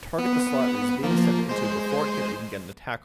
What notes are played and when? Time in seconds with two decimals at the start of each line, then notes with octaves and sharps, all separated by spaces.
0.19 B3
1.03 F3 A#3
1.49 G#3 C5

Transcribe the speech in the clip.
target the slot it is being sent into before it can even get an attack